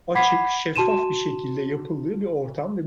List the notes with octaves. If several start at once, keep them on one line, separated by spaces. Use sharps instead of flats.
F#5 B5 D6 G#6 B6 C7
F#4 A5 C6 D#7 E7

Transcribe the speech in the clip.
açık, şeffaf bir şekilde yapıldığı bir ortam ve